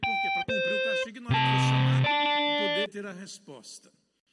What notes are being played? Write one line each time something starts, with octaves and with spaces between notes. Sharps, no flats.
G5
C5
C3 A5
D5 A5